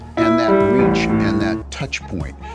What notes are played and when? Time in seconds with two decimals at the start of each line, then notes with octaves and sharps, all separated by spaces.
0.17 E4
0.48 G3
0.79 A1
1.09 A2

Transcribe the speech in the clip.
And that reach and that touch point